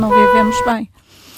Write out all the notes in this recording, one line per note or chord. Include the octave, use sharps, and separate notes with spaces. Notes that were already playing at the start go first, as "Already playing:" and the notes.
B4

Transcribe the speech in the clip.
não vivemos bem.